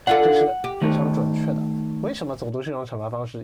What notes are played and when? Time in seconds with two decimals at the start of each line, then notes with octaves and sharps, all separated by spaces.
0.07 D4 F4 A4 F#5
0.64 G4
0.82 D#3 A3